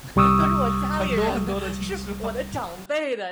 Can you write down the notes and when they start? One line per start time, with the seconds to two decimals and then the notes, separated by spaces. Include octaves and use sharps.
0.16 C2 G3 C#6 D#6 E6